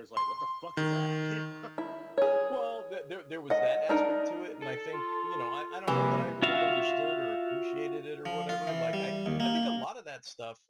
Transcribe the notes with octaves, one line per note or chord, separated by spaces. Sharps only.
C6
D#3
E4
G#4 C#5
D#5 F#5
D4 D#4 A#4
A4
F4
F2 C3 E3 G3 A#3 G#4
F4 F#4 E5 F5
F3
F4
E3
G3
D#2
A#3